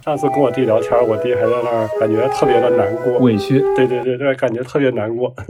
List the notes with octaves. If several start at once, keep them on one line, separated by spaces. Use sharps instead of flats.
G5
E5
B4
G#4
G#4
E5
B4
B4
C#6
A#5
D#5
G#4
G#4
G5
B4
E4
E5
B4
G#4
G4
G4
G#5
C#5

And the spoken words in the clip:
上次跟我弟聊天，我弟还在那儿感觉特别的难过，委屈。对对对，对感觉特别难过。